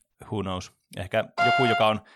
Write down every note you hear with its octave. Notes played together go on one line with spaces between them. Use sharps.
F5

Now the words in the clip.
who knows. Ehkä joku, joka on